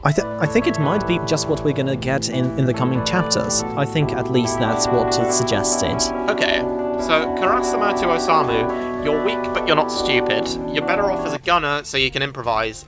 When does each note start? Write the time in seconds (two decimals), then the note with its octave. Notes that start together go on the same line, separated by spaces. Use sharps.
0.06 E5
0.19 A2 B4 D5
0.40 A4 C#5
0.62 E3 C#5 E5
0.76 A4
0.83 G4 B4
1.04 E3
1.46 E3
1.89 A2
2.33 E3
2.74 A2 A4 C#5
2.95 B4 D5
3.16 A2 B4 D5
3.49 G4
3.59 B2 F#4 A4
4.02 B2 E4 G4
4.35 A4
4.45 B2 E4 G4
4.58 G4
4.66 D4 F#4
4.87 B2 D4 F#4
5.08 D4 F#4
5.21 A4
5.29 B2 E4 G4
5.50 D4 F#4
5.71 B2 C#4 E4
5.93 C#4 E4
6.14 B2 C#4
6.35 D4
6.58 B2
6.79 D4
6.99 B2 C#4 E4
7.21 D4 F#4
7.41 B2 E4 G4
7.53 E4
7.64 D4 F#4
7.84 B2 E4 G4
8.05 G4 B4
8.27 B2 A4 C#5
8.48 B4 D5
8.69 B2 C#5 E5
8.98 D5
9.05 E5
9.12 B2 B4 D5
9.26 G4 B4
9.54 B2 F#4 A4
9.76 E4 G4
9.96 B2 D4 F#4
10.18 D4
10.39 E3 C#4
10.61 D4
10.81 E3 D4 F#4
11.04 E4 G4
11.19 C#5